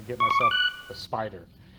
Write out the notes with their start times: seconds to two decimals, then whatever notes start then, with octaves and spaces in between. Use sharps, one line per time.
0.20 C#6
0.31 C#6
0.41 D6
0.51 F#6